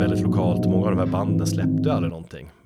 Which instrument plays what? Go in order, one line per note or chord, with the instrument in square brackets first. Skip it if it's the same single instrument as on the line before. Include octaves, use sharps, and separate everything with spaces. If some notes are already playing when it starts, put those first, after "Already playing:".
Already playing: [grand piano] A#1 G#2 F#3
A#1
G#2 F#3
G#1
G#2 E3
G#1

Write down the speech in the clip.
väldigt lokalt. Många av de här banden släppte aldrig någonting.